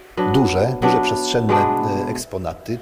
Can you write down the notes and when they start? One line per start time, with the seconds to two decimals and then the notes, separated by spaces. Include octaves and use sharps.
0.17 F#3 B3 D4
0.82 F#3 B3 D4
1.49 B2 G#3 B3 D4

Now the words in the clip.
duże, duże przestrzenne e, eksponaty.